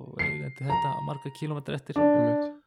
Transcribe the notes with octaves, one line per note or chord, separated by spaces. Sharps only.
C7
A#5
D4